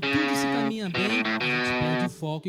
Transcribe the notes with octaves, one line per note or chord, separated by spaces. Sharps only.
C#3
B2
A2
A2
B2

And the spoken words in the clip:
tudo se caminha bem, a gente perde o foco